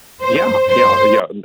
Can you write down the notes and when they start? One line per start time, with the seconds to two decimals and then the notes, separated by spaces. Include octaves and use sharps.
0.23 C5
0.67 C5